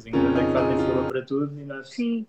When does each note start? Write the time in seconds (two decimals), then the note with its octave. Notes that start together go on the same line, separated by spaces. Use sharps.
0.13 F2 C#3 F3 C#4 F4 A#4
0.35 D#4 G#4
0.57 D#4 G#4
0.79 F4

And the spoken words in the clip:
Os ingleses é que fazem fila para tudo e nós Sim.